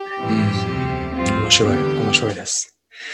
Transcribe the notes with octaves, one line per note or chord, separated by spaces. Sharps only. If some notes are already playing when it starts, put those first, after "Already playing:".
Already playing: G4
A2 E3 G3 C4
D2 C3 G3 C4
G2 F3 C4 F4
E2 D3 G3 B3 G4